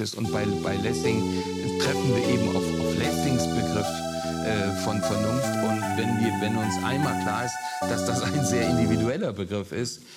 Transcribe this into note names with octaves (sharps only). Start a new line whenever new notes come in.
E2 G4
F#2 A4
F#2
G4 B4
F#2 A4 C#5
E2
D5 F#5
E2 E5 G5
E2
F#2
E2 C#5 E5
A2 E5 G5
G2 F#5 A5
F#5 A5
F#2 G5 B5
F#5 A5
F#2 D5 F#5
F#2
E2 E5 G5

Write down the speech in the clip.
ist. Und bei bei Lessing treffen wir eben auf auf Lessings Begriff äh, von Vernunft. Und wenn wir, wenn uns einmal klar ist, dass das ein sehr individueller Begriff ist,